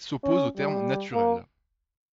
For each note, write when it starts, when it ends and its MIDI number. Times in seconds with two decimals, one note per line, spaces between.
0.23 0.45 61
0.57 1.04 55
1.13 1.32 58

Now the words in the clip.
s'oppose au terme naturel.